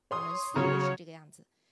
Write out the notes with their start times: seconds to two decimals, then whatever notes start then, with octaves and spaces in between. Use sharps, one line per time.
0.11 C#5 C6 D#6
0.55 C#3 F#3 C#5 A#5